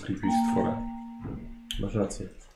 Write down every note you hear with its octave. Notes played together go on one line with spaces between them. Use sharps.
A#3 G5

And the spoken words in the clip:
creepy stwora. Masz rację.